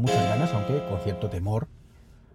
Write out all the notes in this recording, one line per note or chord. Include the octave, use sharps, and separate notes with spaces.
F3 G#3 C4 E4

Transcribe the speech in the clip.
muchas ganas, aunque con cierto temor.